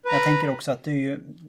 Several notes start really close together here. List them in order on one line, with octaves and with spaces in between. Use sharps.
B4 A#5 B5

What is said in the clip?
Jag tänker också att du,